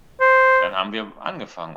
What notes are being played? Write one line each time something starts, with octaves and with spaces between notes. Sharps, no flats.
C5